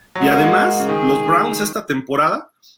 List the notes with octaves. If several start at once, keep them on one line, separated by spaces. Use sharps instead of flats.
F#3
G#3 F#4
A#3
G#3
C#3
D#3 G#4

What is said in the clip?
y además, los Browns esta temporada